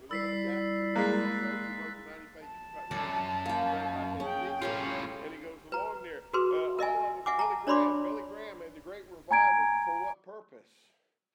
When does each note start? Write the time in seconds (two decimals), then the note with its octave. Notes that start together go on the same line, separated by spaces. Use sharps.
0.11 G3 E4 D5 E6 B6 C7
0.96 G#3 A#3 F#6 A6 B6
2.45 A5
2.91 C#2 F#2 D5
3.46 A#3 G5
4.20 C#4 G#4 G5
4.62 A2 C#4 F4 G4 C#5 G#5
5.72 B4 A#5
6.33 F#4 G#4 A#4 B4 C6
6.79 A#4 D#5 E5 G#5
7.26 E5 F#5 G#5 D6
7.39 A5 A#5
7.67 D4 C#5 D5 B5 C6 D6
9.31 G#5 A#5 G#6 D7